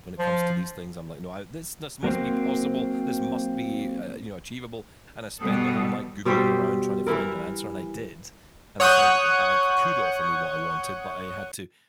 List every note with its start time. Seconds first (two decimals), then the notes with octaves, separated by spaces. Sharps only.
0.19 F3
2.03 F#3 A#3 C4 C5
5.40 B2 G3 A4 D#6
6.25 B2 G3 C5 E5
7.07 E3 E4 A#4
8.80 C#5 F#5 C#6 D#6 F#6 G6